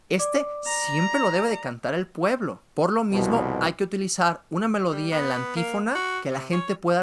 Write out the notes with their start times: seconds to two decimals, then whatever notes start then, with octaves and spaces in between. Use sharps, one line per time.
0.19 D5 D6
0.67 A#5
3.12 C2 F2 B2
4.92 G3
5.12 B3
5.56 A#3
5.95 F#4
6.31 C3
6.52 C#5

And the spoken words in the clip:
Este siempre lo debe de cantar el pueblo. Por lo mismo, hay que utilizar una melodía en la antífona que la gente pueda